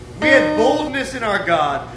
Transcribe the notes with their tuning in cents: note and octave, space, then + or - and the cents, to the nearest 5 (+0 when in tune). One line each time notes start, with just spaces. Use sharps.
D#4 -35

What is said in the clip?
we had boldness in our God